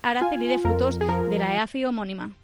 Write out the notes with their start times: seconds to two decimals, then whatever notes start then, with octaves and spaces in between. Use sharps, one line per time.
0.21 F4 G#5
0.65 F2 A#4
1.01 G#4
1.09 F3 A#4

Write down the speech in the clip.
Araceli de frutos de la EAFI homónima